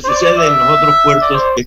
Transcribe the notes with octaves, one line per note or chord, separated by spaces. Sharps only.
C5
D5
D5
E5
D5
C5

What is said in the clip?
sucede en los otros puertos es